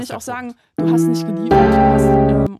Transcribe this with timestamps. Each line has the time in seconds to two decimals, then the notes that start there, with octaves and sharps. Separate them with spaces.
0.78 E3
1.51 C#2 A3 G4